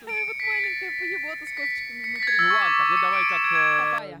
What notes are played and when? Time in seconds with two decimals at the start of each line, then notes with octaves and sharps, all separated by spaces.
0.09 D7
0.17 C#7
0.28 C#7
0.40 B6
0.52 B6
0.64 A6
1.47 C#7
1.57 B6
2.04 C#7
2.16 B6
2.23 A6
2.27 G#6
2.39 E6
2.50 C#6
2.62 D6
2.74 C#6
2.86 D6
2.97 C#7
3.13 D7
3.29 E7
3.44 G#6
3.55 G#6
3.67 G#6
3.79 G#6